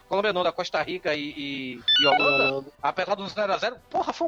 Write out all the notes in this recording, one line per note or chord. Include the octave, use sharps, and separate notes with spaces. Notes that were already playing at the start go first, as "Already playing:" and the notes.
A6
F#6
F6
F#5
E6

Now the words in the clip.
Colômbia não, da Costa Rica e, e, e Holanda, Holanda, apesar do 0x0, porra, foi